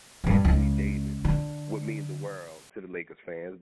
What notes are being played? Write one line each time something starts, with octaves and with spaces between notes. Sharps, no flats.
G2 E3
C#2
D3